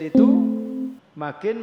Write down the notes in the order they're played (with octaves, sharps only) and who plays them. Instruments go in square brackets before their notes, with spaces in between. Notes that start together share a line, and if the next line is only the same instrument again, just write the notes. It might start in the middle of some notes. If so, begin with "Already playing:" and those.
[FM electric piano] A3 C4